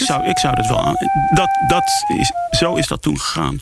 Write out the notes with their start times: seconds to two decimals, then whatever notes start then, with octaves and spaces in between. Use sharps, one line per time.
0.05 F#5
0.74 E5
0.83 F5
0.94 F#5
1.03 G5
2.01 G#5
2.17 G5
2.34 F5
2.50 E5